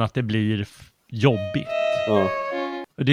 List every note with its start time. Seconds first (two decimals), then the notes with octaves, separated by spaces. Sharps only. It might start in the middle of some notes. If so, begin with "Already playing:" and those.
1.30 D#5
1.68 D#5 E5
2.16 C#5
2.52 C#4 F4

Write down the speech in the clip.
att det blir jobbigt. Ja. Det